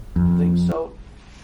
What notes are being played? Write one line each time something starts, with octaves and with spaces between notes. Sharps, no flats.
F2